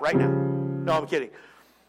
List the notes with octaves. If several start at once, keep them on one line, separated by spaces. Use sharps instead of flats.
C#3 F3 G3